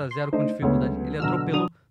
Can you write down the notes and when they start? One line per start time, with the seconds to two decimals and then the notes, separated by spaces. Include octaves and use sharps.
0.11 C6
0.33 A3 D4 D#4 C5 D#5
0.62 D2 C#3 F#3 G#3 B3 C#5
1.20 B2 D3 F#3 A#5 E6 F6
1.53 F#3 D4 D#6 F7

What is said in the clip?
a 0 com dificuldade, ele atropelou